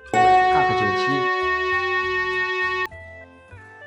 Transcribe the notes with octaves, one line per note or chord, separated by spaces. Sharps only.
F#4 F#5